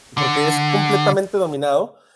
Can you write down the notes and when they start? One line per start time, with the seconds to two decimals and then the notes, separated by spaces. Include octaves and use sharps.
0.18 D3